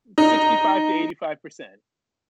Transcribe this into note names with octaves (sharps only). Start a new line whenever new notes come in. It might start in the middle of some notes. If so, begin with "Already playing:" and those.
D#4